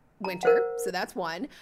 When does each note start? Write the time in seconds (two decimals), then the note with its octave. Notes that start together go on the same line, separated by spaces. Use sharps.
0.24 A#5
0.43 A#4 C5 F#5